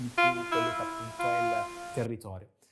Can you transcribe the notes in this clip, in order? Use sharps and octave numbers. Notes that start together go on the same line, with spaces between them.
F4
E4
F4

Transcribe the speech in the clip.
di più quello che appunto è il territorio.